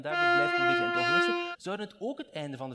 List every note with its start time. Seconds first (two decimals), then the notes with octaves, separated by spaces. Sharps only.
0.11 F4
0.52 F4
0.93 F4